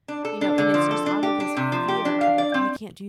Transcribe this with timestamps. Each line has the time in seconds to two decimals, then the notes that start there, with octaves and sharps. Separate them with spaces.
0.08 D4
0.25 A4
0.41 D4
0.58 D3
0.74 F3
0.91 A4
1.06 D4
1.23 G4
1.40 D4
1.57 C3
1.72 F3
1.88 G4
2.05 D4
2.21 F5
2.38 D5
2.54 C4